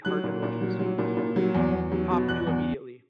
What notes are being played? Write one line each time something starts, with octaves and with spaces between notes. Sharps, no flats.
F#3 F#6
A#2
A#2
F#3
F#3
A#2
A#2
F#3
E2
E2
F#3
B2
E2 F#6
E2